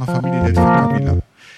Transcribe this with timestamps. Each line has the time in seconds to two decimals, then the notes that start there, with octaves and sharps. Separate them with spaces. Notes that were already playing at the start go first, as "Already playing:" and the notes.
0.08 F3
0.24 F3
0.41 F2
0.57 F3 A#3
0.74 C#3
0.90 C#3
1.07 F2